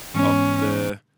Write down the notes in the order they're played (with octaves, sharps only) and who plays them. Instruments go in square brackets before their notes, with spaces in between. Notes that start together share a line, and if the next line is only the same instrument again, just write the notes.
[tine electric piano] G#2 E3 G#3 B3 [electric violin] C#4